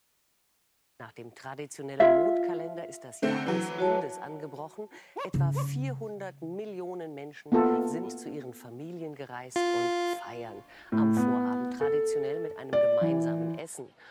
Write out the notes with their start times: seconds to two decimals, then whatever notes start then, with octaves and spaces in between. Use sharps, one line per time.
2.00 F4 E5
3.22 D3 A3 C4
3.46 E3 F#3
3.78 F#4 C#5 A5
5.34 C#3
7.52 A#3 B3 F4 A4
9.56 F4
10.92 A2
11.17 B3
11.81 A4
12.73 D5
13.01 E3